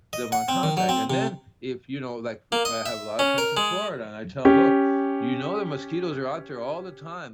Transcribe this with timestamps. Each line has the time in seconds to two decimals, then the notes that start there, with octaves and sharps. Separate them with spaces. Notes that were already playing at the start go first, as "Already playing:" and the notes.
0.13 D#5
0.32 F#5
0.49 C4
0.63 D#3
0.77 F#3
0.89 C4
1.10 C3
2.52 A#3
2.65 D#5
2.86 E5
3.19 C#4
3.38 A#4
3.57 G#3
4.45 C#4 G4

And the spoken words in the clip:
them on contact. And then if you know, like I have a lot of friends in Florida, and I tell them, look, you know the mosquitoes are out there all the time.